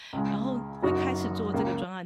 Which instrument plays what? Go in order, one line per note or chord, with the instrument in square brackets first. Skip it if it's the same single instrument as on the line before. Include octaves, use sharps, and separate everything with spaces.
[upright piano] C#2 C#3 G#3
F#1 F#2 F#3 D#4 F#4
C#2 C#3 A#3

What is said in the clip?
然后会开始做这个专案。